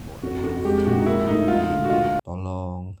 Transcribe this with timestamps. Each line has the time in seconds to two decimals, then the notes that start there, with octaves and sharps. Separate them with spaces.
0.23 F2 F#4
0.43 F2 F#4
0.64 G#3 G4
0.86 A#1 F#4
0.99 D#4
1.06 A#3 E4
1.27 A2 D#4
1.48 G#3 F4
1.70 D2
1.84 F#4
1.89 A#2 F4